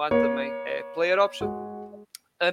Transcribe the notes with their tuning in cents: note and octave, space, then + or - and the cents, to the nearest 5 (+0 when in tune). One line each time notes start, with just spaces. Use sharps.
A#3 +40 C#5 +0
G#3 +0 F#4 +0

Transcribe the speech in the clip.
ano também é player option, a